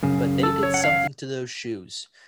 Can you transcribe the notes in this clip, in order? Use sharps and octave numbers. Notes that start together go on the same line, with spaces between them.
F#2 C#3
A4
C#5
F#5
F5